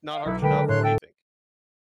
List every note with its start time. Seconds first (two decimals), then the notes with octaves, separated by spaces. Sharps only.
0.13 F5
0.25 B1 E4 C#7
0.41 D3 G#3 A#4 B4 G5
0.68 A2 C#5 C6 F#6
0.83 A4 G5